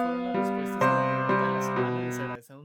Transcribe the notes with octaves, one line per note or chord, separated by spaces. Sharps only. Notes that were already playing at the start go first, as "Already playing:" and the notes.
Already playing: B3 F5
G3
C3 C5
G3 C5
B2